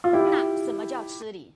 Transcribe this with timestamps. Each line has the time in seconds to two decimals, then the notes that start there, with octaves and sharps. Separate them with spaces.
0.04 F4
0.13 E4 G4